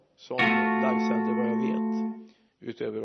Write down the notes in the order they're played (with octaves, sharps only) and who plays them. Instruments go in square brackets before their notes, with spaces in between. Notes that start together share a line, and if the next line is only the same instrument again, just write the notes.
[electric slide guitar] A3 F4 F#4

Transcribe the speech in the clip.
som livesänder vad jag vet utöver